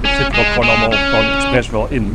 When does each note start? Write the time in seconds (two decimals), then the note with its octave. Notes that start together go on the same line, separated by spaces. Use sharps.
0.05 C#4
0.34 G#3
0.63 G#3
0.92 C#4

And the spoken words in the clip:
Dat zit er ook gewoon allemaal gewoon expres wel in.